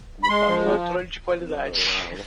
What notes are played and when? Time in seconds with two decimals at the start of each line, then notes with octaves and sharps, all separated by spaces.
0.23 B5
0.29 G#3 C6
0.48 F3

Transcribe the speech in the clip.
Como eu falei. Controle de qualidade.